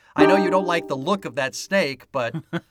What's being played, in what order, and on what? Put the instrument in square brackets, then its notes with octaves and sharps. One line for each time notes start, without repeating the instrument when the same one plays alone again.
[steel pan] D4 D#4 G4 G5